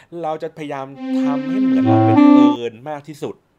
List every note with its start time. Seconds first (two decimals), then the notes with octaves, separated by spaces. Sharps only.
0.93 C4
1.83 A2
2.16 D4